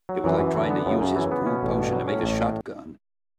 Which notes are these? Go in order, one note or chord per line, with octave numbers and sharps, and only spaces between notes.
F#3
F#2 E3
F#2
D3 E3
B3
F#2 C#3
F#2
E3
B3
B2 C#4
A1
G2
F#3
A2 C#4
A1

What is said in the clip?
It was like trying to use his brew potion to make a shotgun.